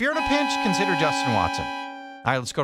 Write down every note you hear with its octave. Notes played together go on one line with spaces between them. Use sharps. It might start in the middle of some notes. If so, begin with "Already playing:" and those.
C#4 G5 G#5 B5